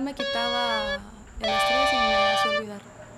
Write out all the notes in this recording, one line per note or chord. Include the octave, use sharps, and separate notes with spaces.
C#5
D5 E5 G5